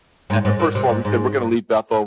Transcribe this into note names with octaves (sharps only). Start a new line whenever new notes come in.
G#2
G#2
A#2
C3
G#2
G#2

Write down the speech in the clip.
And first of all, we said we're going to leave Bethel.